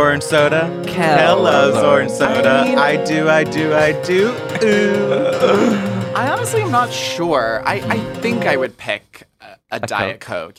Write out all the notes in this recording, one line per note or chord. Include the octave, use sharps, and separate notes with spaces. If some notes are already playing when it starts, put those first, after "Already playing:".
Already playing: C3 D#3
D#3
C#3 F3
G#3
F#3
F3 G#3
F#3 A#3
G#3 C4
A#3 C#4
A#3 C#4
C#4
C4 D#4
A#3 C#4
F#3 A#3
F#3 A#3
C#3
C3 D#3
C#3
D#3
F3
C3 D#3
C#3
C3 D#3
D#3 F#3
C#3 F3
F3
D#3 F#3
C3
C3
A#2
C3
A#2
C3
A#2
C3
A#2
C3
C3
F3
C3 D#3
F3
F#3
C#3 F3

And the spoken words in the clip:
orange soda? Kel Kel loves loves orange orange soda. I I, do, I do, I do. Ooh. I honestly am not sure. I, I Mm-hmm. think I would pick a, a, Diet Coke.